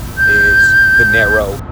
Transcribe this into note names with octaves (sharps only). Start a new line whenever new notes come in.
G6